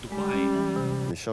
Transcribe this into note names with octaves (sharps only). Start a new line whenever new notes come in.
G3 G#3
C#4
E3
C3